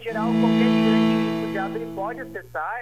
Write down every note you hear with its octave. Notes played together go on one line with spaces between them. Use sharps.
E3 A3